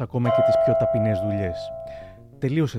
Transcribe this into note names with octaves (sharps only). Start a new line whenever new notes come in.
C#5 E5 F5 G5 C6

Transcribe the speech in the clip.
ακόμα και τις πιο ταπεινές δουλειές. Τελείωσε